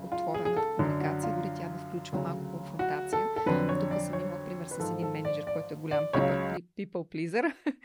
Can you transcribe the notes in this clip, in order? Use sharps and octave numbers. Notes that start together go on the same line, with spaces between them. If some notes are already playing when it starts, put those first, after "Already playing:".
Already playing: C#2 C#3 F#3
F4
G#4
G#4
A4
F#2 D3 F#3
F#4
F4
D2 C#3 F#3
F#4
A4
A4
F2 D3 F#3 B4
C#5
D5
C#5
B4
G#2 F3 A4
A4
D5
D5
D5
C#2 C#3 F#3 C#5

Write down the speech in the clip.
отворената комуникация, дори тя да включва малко конфронтация. Тук съм имала пример с един менеджер, който е голям people, people pleaser,